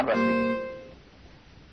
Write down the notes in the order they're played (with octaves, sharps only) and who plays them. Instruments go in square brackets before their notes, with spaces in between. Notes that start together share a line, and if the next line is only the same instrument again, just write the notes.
[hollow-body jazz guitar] A#2 G3 A#3 [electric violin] C5